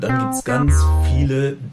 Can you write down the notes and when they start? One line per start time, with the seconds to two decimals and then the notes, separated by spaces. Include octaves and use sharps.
0.09 C4
0.49 B3
0.68 D#2